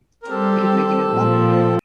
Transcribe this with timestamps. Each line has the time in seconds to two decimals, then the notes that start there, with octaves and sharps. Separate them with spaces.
0.23 A#4
0.29 G3 C4 G4 A4 C5
1.10 A#2 F3 C4